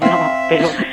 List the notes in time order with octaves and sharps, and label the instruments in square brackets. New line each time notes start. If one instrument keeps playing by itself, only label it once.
[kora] C4 [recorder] E5 [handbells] F5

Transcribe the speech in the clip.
no, pero